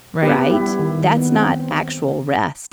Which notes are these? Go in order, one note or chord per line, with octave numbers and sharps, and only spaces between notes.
B3 G4 B4
B3
E4 G4
G3
D#3
D#3
B3
C4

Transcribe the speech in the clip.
Right. Right. That's not actual rest.